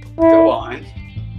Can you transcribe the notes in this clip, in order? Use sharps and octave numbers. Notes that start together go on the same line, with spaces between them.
E4